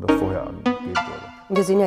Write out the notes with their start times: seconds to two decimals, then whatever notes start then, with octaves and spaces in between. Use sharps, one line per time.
0.08 G1 C#4 D#4 A#4
0.66 B3
0.95 F5 A5 B5 D6 F6 F#6
1.56 C#5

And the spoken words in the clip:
das vorher angehen würde. Und wir sehen ja